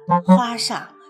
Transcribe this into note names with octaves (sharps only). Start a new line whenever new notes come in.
F3
F#3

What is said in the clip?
花上。